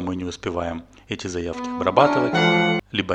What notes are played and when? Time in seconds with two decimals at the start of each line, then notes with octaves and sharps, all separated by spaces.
1.52 B3
1.97 E3 F#3 C#4 D4 A5 A#5 F6
2.33 E3 F3 G#3 F4 F#4 A4 F#5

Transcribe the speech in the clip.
мы не успеваем эти заявки обрабатывать, либо